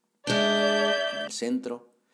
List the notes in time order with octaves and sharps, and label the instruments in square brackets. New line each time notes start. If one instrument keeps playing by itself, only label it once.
[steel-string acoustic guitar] G#3 D4 [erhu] D5 [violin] E5 G6